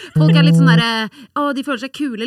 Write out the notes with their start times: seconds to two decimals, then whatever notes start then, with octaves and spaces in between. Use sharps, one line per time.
0.16 D#3
0.28 E3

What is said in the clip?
Folk er litt sånn derre Å, de føler seg kule.